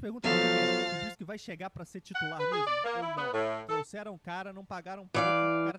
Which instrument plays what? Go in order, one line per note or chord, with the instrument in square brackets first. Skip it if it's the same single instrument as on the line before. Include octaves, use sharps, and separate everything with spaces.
[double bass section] F3 [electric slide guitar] F#3 B3 A4 [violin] F5 A6
[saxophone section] F#5
B4
G#4
D5
A#3
E4
B3
A2
A4
[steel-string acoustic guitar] E3 D5 F5